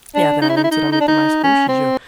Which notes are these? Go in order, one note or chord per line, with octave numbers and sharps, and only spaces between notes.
D4
D#4
E4
D#4
E4
D#4
D#4
D4
D#4
C#4
C4